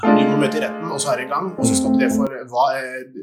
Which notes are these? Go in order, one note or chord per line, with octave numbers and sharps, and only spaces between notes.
G#3 A3 D4 F4 A4
A3 C4
A3 C4
A3 C4